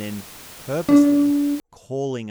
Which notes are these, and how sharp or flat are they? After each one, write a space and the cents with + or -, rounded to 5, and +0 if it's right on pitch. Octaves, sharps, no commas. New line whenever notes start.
D4 -35